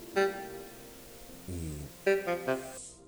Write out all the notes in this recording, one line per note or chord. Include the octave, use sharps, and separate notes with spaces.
G3
G3
F3
C3